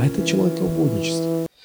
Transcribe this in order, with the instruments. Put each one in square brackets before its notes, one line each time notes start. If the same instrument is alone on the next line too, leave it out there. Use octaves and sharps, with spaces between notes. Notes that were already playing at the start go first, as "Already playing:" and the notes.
Already playing: [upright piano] A#3 C#4 F4
[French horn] E3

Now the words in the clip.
А это человекоугодничество.